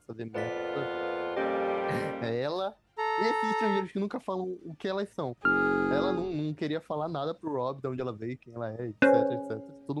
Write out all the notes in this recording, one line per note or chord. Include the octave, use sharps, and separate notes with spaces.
F2 A#3 B3 F4 B4 D5 B6
A#2 G3 A#3 C#4 G4 D#5
A4 A#5
F#1 G#4 F6
C#4 B4 C5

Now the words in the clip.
fazer merda toda vez. É ela e esses estrangeiros que nunca falam o que elas são. Ela não, não queria falar nada pro Rob, de onde ela veio, quem ela é, etc, etc. Todo